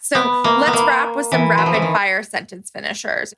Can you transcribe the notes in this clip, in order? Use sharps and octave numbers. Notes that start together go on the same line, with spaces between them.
B3
A#3
B3
A#3
E3
F#3
F3
E3
D#3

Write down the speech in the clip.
So let's wrap with some rapid fire sentence finishers.